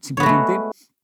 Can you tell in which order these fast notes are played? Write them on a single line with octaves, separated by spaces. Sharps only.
C#5 B3 F#4 A3 G#3